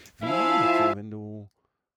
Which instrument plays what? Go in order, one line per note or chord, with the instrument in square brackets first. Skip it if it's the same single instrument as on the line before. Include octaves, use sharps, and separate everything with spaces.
[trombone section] F3 [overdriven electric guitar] E4 [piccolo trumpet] E5 [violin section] F5 G#5 A5